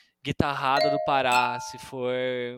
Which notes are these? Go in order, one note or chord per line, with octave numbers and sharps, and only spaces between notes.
D#5 F5
A5 F6 D#7 E7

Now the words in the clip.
guitarrada do Pará, se for